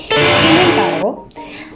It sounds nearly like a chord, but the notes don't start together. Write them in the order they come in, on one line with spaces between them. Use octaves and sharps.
A4 D4 F4 F#5